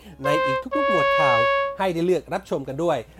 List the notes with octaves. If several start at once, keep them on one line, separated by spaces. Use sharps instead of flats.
C5
C#5